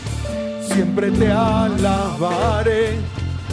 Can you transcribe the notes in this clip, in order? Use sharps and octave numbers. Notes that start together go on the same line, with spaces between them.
A2 A3 D5
G2 G3 B3
B2 G3 B3 A4
G4
E4
A4
G2 G3 B3
A2 E3 A3
A2 A3 B4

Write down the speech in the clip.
Siempre te alabaré.